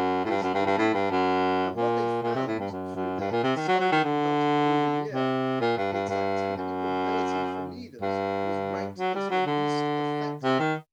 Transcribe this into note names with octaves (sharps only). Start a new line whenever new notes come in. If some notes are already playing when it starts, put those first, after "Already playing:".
Already playing: F#2
A2
G2
F#2
G2
G2
A2
G2
F#2
A#2
A#2
C3
A2
G2
F#2
F#2
G2
A#2
C3
D#3
F#3
F#3
D#3
D3
C3
A#2
G2
G2
G2
F#2
G2
F#3
G3
F#3
D3
C3
D#3